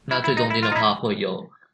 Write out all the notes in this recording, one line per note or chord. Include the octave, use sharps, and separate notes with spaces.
E4
E4
D#4
E4
F4
D#4
E4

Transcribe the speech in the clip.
那最中间的话会有